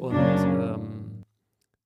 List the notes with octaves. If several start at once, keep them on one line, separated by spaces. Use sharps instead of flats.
F#2 C#3 F#3 A#3 C#4 D4